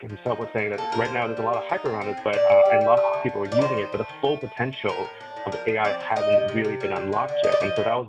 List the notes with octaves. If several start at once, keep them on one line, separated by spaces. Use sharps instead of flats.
F3
D#4
D#4
A#3
A#3 A4
C3 A#4
A#3 C5
D4
G3
A#3
D#4
C4
C4
A2
A#2 D5
A#3
G3
G3
A3
D3
A3
F3
D5
D#3 C5
D#4
A3
D#3
A3
A3
A3
A3
A2 A#4
A2
D4
A2
F3 A#4
F3
C4 D5
C4
D#4 D#5
C3
C3
C3
G3
D3
D3
D3
A2 D#5
D5
F3 D#5
A2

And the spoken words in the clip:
himself was saying that right now there's a lot of hype around it, but uh, and lots of people are using it, but the full potential of AI hasn't really been unlocked yet. And so that was